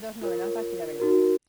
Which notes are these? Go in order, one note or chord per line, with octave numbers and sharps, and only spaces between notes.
F4 A#4 C#5
D#4 F#4 A#4